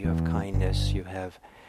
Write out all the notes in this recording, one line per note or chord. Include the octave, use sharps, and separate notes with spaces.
E2
G1